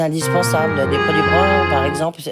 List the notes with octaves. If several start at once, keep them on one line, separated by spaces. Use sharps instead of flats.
C3 A#4
A#2
G#2
G2
F2
G#4
G2
F2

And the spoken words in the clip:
indispensables, des produits bruns par exemple.